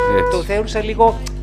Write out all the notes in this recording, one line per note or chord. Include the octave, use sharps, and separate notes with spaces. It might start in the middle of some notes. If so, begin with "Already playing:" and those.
Already playing: B4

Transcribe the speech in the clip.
Έτσι. Το θεώρησα λίγο